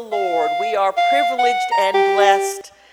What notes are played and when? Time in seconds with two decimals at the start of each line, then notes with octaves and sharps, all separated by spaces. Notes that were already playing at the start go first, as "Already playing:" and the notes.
0.12 F5
0.97 F5
1.39 F#5
1.72 A#5
1.94 G4